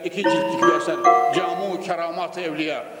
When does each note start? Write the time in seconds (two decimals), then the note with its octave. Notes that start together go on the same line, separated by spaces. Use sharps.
0.24 E4 C#5 A#5 B5
0.62 F4 D5 C#6 D6 E6
1.04 F#4 A#4 F5 F#5 D6
1.33 F#4 E5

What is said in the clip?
İki ciltlik bir eser. Camu Keramat-ı Evliya.